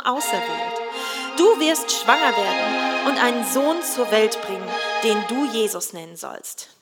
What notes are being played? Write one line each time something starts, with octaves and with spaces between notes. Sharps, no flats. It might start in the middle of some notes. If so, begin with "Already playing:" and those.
A#3 G#4 F5 A#5
C4 G#4 C6 F6
A#5 D#6
A#3 G#4
F5 A#5
C4 F4 G#4 D#5 G#5
C4 D#4 G#4 D#5 G#5
D#5 G#5
A#3 G#4 D#5 G#5
A#3 G#4 D#5 G#5